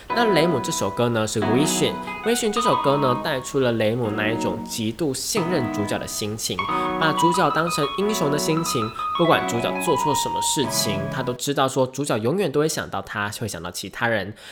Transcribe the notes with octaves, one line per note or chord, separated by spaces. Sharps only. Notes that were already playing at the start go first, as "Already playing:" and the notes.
F#3 B3 E4 B4
D#3 F#3 B3 E4 F#4
G#4
B4
G#4
F#5
D#6
B5
G#3 D#4 C#6
F#3 A#3 D#4
D#3 G#3 B3 E4 D#6
C#6
D#3 F#3 B3 D#6
C#6
C#6
B5
D#6
E6
D#6
C#6
F#3 B3 E4
E6
D#6
E6
D#6
C#6
E5
F#3 C#4 E4 F#5
G#5
G#5
B5
A#5
C#3 E3 G#3 C#4 E4